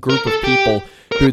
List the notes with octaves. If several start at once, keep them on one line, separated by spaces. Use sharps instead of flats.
A#4
A4
G4
A#4